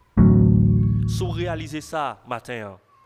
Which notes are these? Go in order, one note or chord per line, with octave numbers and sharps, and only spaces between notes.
A1 D2 F#3